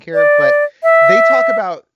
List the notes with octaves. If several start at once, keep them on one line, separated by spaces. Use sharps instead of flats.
D5
E5